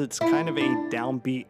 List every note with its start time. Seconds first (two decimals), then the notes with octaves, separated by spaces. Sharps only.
0.21 E4
0.61 D4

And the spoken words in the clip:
it's kind of a downbeat